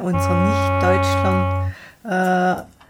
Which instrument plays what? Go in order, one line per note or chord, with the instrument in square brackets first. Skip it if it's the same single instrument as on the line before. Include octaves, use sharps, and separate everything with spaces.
[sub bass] F#2 [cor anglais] C#4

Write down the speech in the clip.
unseren Nicht-Deutschlern, äh,